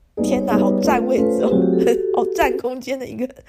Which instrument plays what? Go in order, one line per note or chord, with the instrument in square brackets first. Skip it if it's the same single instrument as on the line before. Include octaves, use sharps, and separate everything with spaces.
[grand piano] G3 B3 D#4 G#4 [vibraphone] D5
[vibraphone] C#5
C#5
[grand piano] G3 B3 D#4 G#4 [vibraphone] B4
[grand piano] A3 C#4 F4 A4
[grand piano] A3 C#4 F4 A4 [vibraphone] B4
[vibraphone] C5
G4
[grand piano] F#3 A3 C4 F4 G#4 [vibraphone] F#4
[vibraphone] G4
A4